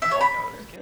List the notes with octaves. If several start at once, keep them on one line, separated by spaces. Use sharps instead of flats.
E5
C#5
B5